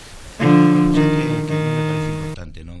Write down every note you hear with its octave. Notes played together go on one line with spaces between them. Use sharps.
D3 F3
D#3
D#3